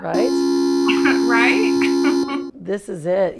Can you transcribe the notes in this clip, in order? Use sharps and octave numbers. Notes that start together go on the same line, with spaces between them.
C#4 F4